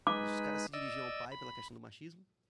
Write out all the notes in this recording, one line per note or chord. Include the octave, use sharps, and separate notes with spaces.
G#3 D#4 B4 D6
D5 D#5 E6
B5